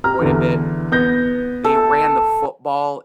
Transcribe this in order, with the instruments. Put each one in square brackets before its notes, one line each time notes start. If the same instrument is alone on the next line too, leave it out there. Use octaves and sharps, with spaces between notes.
[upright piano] G4 A#5 F6
E2 D3 E3
B3 G6 A#6
[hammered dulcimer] A4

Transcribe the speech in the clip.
quite a bit. They ran the football